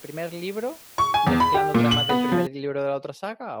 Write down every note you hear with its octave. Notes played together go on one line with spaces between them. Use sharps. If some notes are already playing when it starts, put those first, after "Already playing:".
C#6
G#5
E2
B5
G4
A#2
F#7
B3
F3